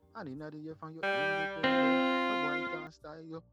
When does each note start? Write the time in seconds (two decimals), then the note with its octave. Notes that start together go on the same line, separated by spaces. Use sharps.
1.03 G3
1.64 C4 F4